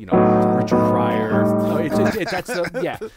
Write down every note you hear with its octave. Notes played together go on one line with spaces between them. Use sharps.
A2 F#3 B3 D#4
A2 F#3 B3 D#4
A2 G3 D#4
A2 G3 D#4